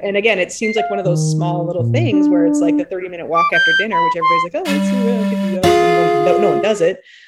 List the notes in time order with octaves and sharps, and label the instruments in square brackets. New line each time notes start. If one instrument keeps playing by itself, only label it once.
[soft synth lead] C7
F5
D#3
A#2
D4
[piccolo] D6
G6
B5
C6
[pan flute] G3
[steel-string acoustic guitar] F4 [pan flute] G#4